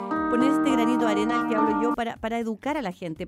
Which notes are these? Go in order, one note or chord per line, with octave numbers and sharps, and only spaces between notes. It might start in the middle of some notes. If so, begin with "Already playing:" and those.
Already playing: G3 A#3
D#4
D#3
A#3
A#3
A#3
D4